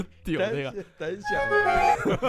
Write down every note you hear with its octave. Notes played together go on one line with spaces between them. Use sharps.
G#5
C#5
G#4
F#4 F5 G5
G5 G#5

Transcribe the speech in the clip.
顶那个，单向的，